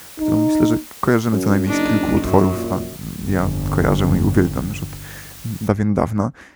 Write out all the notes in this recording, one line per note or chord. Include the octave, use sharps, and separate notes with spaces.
D#4
F#2
F#1 D4 D#4
F#2
A#2
G1 F2